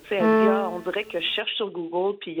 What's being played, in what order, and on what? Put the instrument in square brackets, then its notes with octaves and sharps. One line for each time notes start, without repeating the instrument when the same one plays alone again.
[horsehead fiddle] A3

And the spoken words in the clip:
Tu sais, elle dit ah, on dirait que je cherche sur Google, puis il y